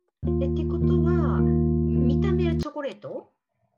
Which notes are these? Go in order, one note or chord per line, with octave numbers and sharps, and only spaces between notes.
D#2 D#3 A#3 F4
D#2 D#3 A#3 F4
D#2 D#3 A#3 F4
D#2 D#3 A#3 F4